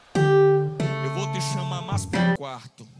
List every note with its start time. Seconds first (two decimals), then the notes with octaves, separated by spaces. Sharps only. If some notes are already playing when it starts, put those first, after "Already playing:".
0.15 D3 G4
0.80 C#3 A3
1.92 F#2
2.13 C#3 F3 G3